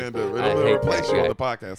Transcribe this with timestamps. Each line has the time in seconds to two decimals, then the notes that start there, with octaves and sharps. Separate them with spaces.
0.14 G4 A#4
0.45 G#4 C5
0.66 A#4 D5
0.87 A#4 D5
1.08 G#4 C5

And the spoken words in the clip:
stand up. I'm gonna replace you on the podcast.